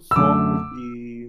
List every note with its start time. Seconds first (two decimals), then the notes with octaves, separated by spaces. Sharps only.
0.11 E6
0.16 F#2 D3 A3 D6